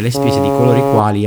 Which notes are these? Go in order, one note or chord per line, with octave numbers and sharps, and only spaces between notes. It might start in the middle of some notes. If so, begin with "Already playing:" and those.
C#3